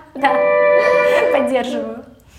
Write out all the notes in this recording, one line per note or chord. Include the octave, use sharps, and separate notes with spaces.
B4 D5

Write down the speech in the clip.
да. Поддерживаю.